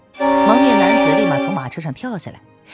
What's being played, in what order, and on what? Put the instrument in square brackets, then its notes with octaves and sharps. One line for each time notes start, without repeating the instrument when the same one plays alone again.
[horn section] C#4 [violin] G4 D6 [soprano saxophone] D5 [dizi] A#5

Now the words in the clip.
蒙面男子立马从马车上跳下来。